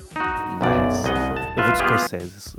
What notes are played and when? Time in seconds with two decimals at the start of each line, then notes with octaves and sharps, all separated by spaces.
0.16 D#4 F#4
0.61 B1 F#2 D5
1.04 C2 D#5 F#5
1.36 A5
1.58 F4 B4 E5
1.79 B3 F4 G4 G#4